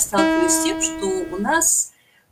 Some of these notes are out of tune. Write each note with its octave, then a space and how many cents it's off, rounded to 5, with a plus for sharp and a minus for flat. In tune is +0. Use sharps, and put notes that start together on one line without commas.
E4 -45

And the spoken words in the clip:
сталкиваюсь с тем, что у нас